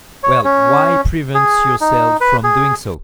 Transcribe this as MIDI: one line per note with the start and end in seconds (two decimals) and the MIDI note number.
0.23 0.41 73
0.45 1.01 61
1.35 1.76 68
1.81 2.17 63
2.21 2.37 71
2.44 2.75 68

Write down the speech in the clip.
well, why prevent yourself from doing so?